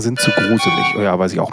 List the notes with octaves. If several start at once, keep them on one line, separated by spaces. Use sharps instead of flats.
B4 D5 F6
F#5 G5 C#6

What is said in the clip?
sind zu gruselig. Oh ja, weiß ich auch.